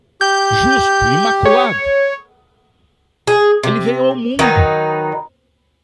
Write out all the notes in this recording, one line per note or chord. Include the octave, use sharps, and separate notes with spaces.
G4 G6
C#5
G#4
C3
D#3 F#3 D#4 B4